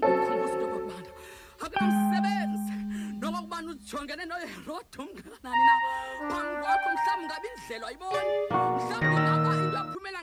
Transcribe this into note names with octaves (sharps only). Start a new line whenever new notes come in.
F#3 C4 C#4 A4
G#3 G5
A#5
C4
D4
G5
A#5
G#4 D5
B2 A#3 F#4
B2 D#3 C#4 A#6
A#2 F4 E6